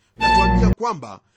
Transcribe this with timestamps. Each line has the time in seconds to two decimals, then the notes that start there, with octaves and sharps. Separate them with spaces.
0.20 A#1 A#2 F#3 A5